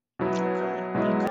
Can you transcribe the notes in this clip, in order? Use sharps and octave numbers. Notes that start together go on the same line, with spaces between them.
B2 F#3 B3 E4
B2 F#3 G#3 E4